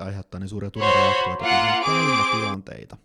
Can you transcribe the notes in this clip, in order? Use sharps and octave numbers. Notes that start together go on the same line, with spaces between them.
F#4 C5 C#5 B5
A#3 F4 F#5
C4 G#4 D6 D7